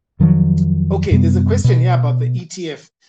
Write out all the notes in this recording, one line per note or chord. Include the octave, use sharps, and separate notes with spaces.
F2 D#3 F3 F#3
F#2 C3 G3 B3
B2